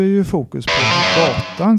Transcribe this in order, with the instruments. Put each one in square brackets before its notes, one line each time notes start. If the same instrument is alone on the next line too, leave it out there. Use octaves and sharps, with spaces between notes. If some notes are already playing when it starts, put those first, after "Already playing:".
[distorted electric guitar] E2
A2
F3
F#2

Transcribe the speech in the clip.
är ju fokus på att gatan